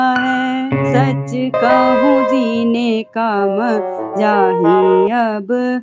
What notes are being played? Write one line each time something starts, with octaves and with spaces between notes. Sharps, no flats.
F#6
C#3
C5 D#5
D#5 B5
G3
G3
F#3
A2
G3
A#4
G#3
A#4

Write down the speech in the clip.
है। सच कहूँ जीने का मज़ा ही अब